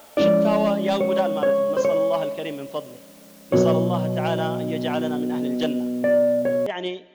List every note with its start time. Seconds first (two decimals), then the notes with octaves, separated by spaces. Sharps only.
0.17 F3 G#3 C#4 E4 D5
1.01 C#5
1.43 C#5
1.77 C5
1.85 C#5
3.52 B2 F#3 B3 C#5
6.04 D5
6.45 C#5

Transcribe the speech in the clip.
ሽታዋ ያውዳል ማለት ነው። ነስአል ላህ አልከሪም ምን ፈضሊ ነስአል ላህ ተዓላ አን የጅዓለና ምን አህል ልጀና ያኒ